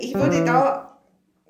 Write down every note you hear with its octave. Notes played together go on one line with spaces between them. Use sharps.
G3
C3
F3
E3